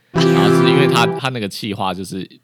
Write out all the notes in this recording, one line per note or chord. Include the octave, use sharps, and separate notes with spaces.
C3 E3 F4 G4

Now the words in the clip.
然后是因为他他那个计划就是